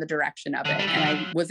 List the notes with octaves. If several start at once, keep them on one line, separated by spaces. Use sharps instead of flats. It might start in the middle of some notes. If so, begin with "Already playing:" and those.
D3
G3
E3
F3
F#3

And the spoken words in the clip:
the direction of it, and I was